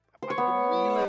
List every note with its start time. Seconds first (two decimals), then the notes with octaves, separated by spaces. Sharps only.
0.22 C5
0.30 C#5
0.38 B3